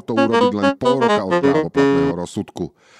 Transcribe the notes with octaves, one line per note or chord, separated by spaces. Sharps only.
C#4
A#3
B3
C#4
B3
A#3
G#3
F3
C#3
D#3
C#3